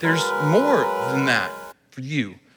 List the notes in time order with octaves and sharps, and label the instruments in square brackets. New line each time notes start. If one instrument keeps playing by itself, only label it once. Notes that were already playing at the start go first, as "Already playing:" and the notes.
[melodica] F#3 G#3 A#4 B4